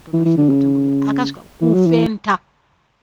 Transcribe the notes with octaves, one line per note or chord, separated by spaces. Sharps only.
E3
E3
D3
C#3
E3
F#3
E3